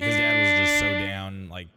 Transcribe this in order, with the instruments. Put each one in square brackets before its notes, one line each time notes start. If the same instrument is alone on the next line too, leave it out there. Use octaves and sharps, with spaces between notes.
[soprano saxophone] D4